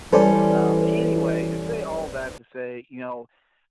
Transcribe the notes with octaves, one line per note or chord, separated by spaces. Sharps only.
E3 G3 C#4 A4 B4 C5 D5